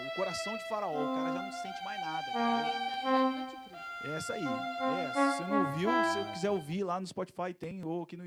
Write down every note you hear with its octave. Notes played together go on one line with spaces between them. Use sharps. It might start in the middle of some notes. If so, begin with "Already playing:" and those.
Already playing: E5
C4 F5
G5
A#3
C4
F5
C4
C4
C#4
C#4
E4 G5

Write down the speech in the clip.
O coração de faraó. O cara já não sente mais nada, cara. É a Eu- mentalidade do anticristo. É essa aí. É, se você não ouviu, se quiser ouvir lá no Spotify tem, ou aqui no